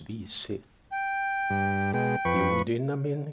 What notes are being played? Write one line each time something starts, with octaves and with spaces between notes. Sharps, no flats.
G5
G2
B2 G#3 G5
F2 B4 C#6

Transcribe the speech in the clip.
vishet. Dio dynamin